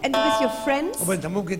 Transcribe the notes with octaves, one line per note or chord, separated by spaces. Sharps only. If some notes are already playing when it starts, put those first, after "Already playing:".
A3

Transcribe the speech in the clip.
and with your friends وانت ممكن